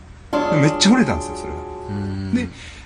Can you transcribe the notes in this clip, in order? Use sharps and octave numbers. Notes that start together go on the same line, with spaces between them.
F#3 G#3 D4 F4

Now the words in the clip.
でもめっちゃ売れたんですよ、それが。うんで、